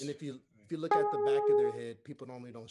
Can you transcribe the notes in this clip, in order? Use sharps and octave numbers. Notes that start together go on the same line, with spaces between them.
G#4